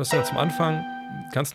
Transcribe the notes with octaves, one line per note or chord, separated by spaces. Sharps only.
B3 B4 E5 G5 A#5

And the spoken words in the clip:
das ist ganz am Anfang ein ganz